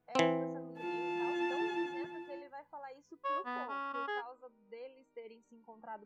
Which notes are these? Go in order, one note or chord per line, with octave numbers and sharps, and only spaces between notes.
E3 C4
F4 A5
C#5
B3
C#4
C#4
G#4